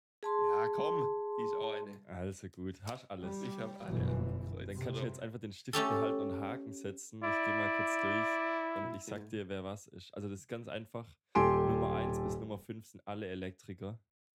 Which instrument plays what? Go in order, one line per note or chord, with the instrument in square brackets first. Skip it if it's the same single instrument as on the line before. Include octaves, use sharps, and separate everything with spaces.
[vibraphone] G#4 A5 C6
[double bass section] G3
G1 F#2 B2 E3
C3
[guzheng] A3 C#4 G4 A4
[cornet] E4 [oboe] D5
[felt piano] D#1 G4 A4 G#5 C6 D7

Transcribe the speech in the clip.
ja, komm, die ist auch eine. Also gut, hast alles. Ich habe alle angekreuzt. Dann kannst du oder? jetzt einfach den Stift behalten und Haken setzen. Ich gehe mal kurz durch und ich Okay. sag dir, wer was ist. Also das ist ganz einfach. Nummer 1 bis Nummer 5 sind alle Elektriker.